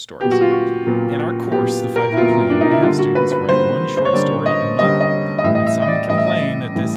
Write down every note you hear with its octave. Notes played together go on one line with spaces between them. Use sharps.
A#2 F#3 B3 G4
F#4
F4
F#4
A#2 F#3 B3
A#2 F#3 B3 G4
A#4
E4
A#2 F#3 B3 F4
D4
D#4
E4
D3 G3 A#3 F4
F#4
B4
B4
D3 G3 A#3 C5
C5
C#5
D3 G3 A#3 D5
D#5
D3 G3 A#3 D#5
D#5
D#5
A2 E3 G3 E5
D#5
E5
D#5
D5
A2 E3 G3 D#5
E5
D#5
A2 E3 G3